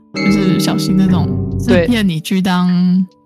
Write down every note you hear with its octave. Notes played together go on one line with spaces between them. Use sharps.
D#3 G3 C#4 E6 C7 C#7
G1 F#2 C3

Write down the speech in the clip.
就是小心那种是骗你去当，